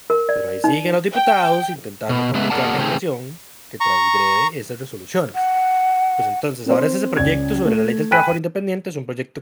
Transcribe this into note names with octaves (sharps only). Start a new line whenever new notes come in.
A#4
D5
D#4
G5
B2
G#3 A3 B3 B4 E5
A#3 G#4 A#4 D5 F#5 A5
C#3 A3 C4 G4 G#4
A#5 C#6
F#5
C4 C5
C#2 C#4 D5 G#6
A3
G5 G#5 B5 F#6 B6 D#7